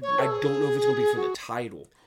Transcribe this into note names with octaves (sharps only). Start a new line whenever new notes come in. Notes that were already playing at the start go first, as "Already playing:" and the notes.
C#5
A4
G#4
F#4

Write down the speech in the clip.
I don't know if it's going to be for the title